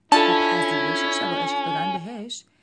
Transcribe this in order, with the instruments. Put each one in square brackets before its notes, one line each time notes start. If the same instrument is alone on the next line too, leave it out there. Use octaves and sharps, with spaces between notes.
[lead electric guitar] C#4 [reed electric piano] D4 F4 A4 [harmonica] E4 [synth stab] A5